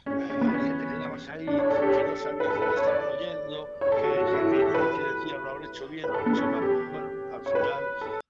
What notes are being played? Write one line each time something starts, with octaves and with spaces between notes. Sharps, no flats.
C#4
C#4
B3
C#4
D4
C#5
A4
G4
A4
B4
A4
B4
C#5
D5
C#5
A4
F#4
F#4
F#4
E4
F#4
G4
A4
B4
B4
A4
B3
C#4
A4
G4
C#5
B4
A4